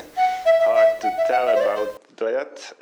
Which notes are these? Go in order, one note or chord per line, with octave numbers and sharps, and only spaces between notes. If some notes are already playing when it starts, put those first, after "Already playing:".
F#5
E5
E5
E5
F#5
E5
F#5
E5
C5
D5
C5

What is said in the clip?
hard to tell about that.